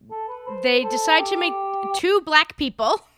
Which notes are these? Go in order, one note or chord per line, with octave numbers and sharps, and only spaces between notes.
A4
B4
C5
A4
G4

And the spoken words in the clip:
they decide to make two black people